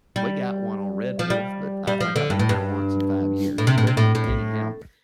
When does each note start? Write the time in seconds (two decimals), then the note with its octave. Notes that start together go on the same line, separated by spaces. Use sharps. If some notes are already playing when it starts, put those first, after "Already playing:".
0.16 G3
1.19 F3
1.30 G3
1.87 G3
2.01 F3
2.16 D3
2.30 G2
2.39 A2
2.49 G2
3.58 A2
3.67 C3
3.78 A2
3.87 C3
3.97 A2
4.15 A2